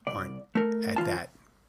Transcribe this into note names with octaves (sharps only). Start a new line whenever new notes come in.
C2 D5
A3 A#4
E3 F4 A5